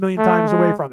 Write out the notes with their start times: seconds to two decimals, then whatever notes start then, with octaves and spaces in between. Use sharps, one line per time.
0.18 A3
0.48 G#3